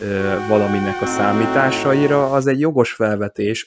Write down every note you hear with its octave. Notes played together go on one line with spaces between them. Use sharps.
F#4 F#5 G5
A2 C4 D#4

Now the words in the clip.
valaminek a számításaira, az egy jogos felvetés.